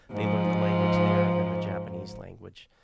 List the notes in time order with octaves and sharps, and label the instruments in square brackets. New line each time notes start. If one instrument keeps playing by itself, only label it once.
[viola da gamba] G#2 F3